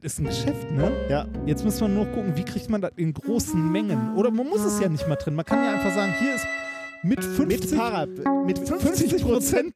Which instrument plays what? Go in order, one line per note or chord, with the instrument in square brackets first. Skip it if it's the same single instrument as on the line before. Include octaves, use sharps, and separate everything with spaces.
[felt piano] F#1 C2 F5 [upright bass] A#2 D4 [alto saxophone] A#4
[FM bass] C2 [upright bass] G3 A3 [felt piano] G4 G#4 C#5 [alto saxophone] C5
[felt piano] F1 F#2 [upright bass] D3 [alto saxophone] B3
[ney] C#4
D#4
A3
G#3
C#5
[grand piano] C#4 [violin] E5 B6
[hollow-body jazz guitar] F#3
[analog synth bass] C#4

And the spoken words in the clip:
ist ein Geschäft, ne? Ja. Jetzt müssen wir nur noch gucken, wie kriegt man das in großen Mengen? Oder man muss es ja nicht mal drin. Man kann ja einfach sagen, hier ist mit 50 mit, Para, mit 50 50 Prozent